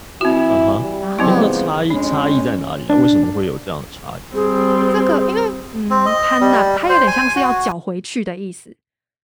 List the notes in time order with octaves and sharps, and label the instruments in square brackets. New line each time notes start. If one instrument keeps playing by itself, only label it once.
[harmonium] E3 [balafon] C4 F#4 [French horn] E4
[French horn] G3
[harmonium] C#3 F3 B3 [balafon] F#3 C4 E4
[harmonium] F2 G#3 [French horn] C#4 [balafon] D4
[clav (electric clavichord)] D4
[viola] G3 C4 [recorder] G#4
[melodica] C4
D#5
G3
C5
G#5
F#4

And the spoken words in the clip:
对，嗯哼，然后那差异差异在哪里啊？为什么会有这样的差异？这个因为嗯盘纳它有点像是要缴回去的意思，